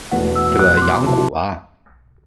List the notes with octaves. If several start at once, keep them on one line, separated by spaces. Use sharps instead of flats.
E1 E2 B2 A3 F#5
E6
F#6
C6
D6
C3 F#3 C4 E4 A5